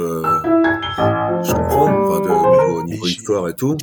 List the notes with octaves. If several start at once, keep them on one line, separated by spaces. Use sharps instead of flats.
E6
E4
G#6
G7
A1
F3
E1
G#4
G3
G#4
C5
A#4